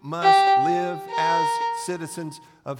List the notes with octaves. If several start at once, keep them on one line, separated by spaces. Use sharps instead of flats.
G4
A#4